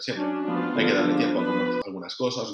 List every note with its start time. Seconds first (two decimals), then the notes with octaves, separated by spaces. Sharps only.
0.14 F#3 C#4 D4
0.45 F3 B3 D4 F4
0.74 D3 F3 B3 D4
1.05 F3 G#3 D4
1.35 F3 B3 D4 B4